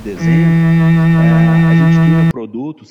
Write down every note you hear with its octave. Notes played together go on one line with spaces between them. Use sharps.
E3